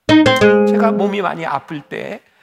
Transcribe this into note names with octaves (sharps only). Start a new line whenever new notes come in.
D#4
C4
G#3